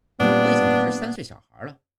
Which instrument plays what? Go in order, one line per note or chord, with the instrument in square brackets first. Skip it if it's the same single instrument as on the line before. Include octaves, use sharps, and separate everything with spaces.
[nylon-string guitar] A#2 G3 C4 [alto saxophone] B3 [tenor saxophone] D4